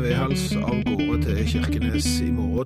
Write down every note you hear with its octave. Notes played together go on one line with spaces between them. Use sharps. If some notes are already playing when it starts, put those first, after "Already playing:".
Already playing: D2 D3
F3
F#3
G#3
A#3
G#3
B3
D4
D#2 D3
F#3
G#3
A#3
B3
D4
B3
D4
B3